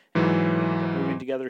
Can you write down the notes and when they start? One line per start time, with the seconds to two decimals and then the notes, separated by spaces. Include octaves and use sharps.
0.15 G#2 E3 F#3